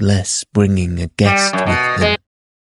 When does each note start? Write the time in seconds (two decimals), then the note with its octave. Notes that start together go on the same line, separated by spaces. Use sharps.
1.25 G3
1.53 F#2
1.66 B2
2.01 G#3